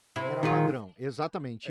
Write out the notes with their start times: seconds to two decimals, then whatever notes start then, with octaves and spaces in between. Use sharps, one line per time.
0.16 C3 E4
0.43 A#2 D#3 G#3 F4